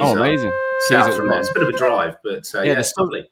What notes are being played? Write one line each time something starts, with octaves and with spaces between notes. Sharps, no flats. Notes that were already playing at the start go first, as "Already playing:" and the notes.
Already playing: A#4
C5
C5
C5
E5
D5